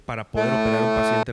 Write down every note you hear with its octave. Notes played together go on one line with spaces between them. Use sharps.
A2 A3